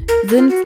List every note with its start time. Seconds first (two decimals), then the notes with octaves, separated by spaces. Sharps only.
0.08 A#4
0.37 F4
0.49 F#4